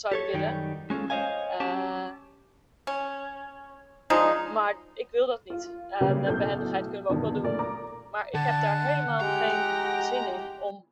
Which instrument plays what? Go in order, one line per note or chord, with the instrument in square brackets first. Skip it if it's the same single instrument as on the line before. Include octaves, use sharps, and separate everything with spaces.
[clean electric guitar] G4 A4 C#5
F#2 D#3 G3 D#4 G5
G#3 C#4 D#4 F4 A4
C5 C#5 D#5 F5 G#5
C#4 G4 A5
[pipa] C#4
F3 G#3 D4 D#4
[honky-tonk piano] F4
C#3 F#3 G3 A#3 G4 B4
B1 A2 F#3 A4 G6
E2 G2 B2 D3 D#3
F#2 A#2 A3 A#4 D5
A#5 D6
[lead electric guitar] D3 [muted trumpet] F#5 [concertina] A5
[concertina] G#3 [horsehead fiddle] G4 [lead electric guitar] A#5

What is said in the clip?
zouden willen. Maar ik wil dat niet. En behendigheid kunnen we ook wel doen. Maar ik heb daar helemaal geen zin in om